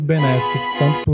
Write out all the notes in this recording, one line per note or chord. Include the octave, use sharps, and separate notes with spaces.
B3 F4 G#4 B5
B3 F4 G#4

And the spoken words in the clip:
benéfico, tanto para